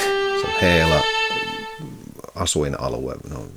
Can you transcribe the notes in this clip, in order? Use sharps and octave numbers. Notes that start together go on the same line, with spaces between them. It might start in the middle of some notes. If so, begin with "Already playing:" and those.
Already playing: G4
A4